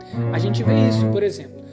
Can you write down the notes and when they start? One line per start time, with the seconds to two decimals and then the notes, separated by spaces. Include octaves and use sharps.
0.13 A#2
0.63 A2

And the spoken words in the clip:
A gente vê isso, por exemplo.